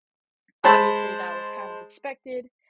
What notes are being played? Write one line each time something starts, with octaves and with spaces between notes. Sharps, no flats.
G#3 C5 A5 B5